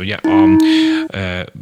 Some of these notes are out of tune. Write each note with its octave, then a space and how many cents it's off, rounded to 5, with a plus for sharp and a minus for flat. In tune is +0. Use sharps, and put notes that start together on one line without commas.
D#4 +35